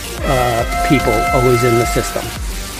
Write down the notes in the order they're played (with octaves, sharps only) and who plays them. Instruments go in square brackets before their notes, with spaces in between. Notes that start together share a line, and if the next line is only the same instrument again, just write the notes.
[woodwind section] F#3 C4 C5 [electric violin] D#5 E5
[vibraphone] F5 [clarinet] E6 [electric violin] C7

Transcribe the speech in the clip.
uh, people always in the system.